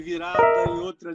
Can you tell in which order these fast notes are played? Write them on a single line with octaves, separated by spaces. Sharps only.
D#5 A#4 E5